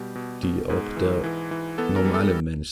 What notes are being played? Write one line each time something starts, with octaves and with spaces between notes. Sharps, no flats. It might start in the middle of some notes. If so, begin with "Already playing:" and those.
Already playing: B2 G3 G4
B2
B2
G#2 G#4
E3
E3
E3
B3 A4
A#4
G3
A4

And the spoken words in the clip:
die auch der normale Mensch